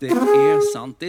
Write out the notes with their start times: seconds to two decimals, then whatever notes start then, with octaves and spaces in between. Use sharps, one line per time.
0.09 F4
0.14 B3
0.20 C4
0.25 G#4